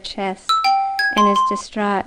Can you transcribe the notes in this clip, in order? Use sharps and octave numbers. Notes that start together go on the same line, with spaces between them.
E6
G5
G#6
C6
C6